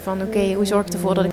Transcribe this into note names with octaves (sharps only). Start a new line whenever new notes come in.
A3
G3
F3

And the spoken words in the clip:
van oké, hoe zorg ik ervoor dat ik